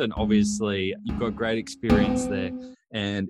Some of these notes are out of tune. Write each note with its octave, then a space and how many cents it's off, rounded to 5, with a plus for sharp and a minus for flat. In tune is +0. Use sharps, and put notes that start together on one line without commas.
G#3 -5
C#4 -30
B3 +45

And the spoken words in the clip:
and obviously you've got great experience there. And